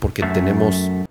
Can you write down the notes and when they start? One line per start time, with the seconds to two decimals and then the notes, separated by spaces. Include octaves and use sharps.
0.22 F#2 A3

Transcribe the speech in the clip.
Porque tenemos,